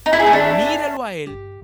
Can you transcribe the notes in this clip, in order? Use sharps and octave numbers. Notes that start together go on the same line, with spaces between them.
D#4
E4
G#4
A3
D4